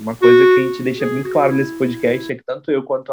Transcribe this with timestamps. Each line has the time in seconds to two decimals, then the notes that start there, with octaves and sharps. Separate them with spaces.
0.22 F#4
0.98 G#4
1.24 F#4
1.49 E4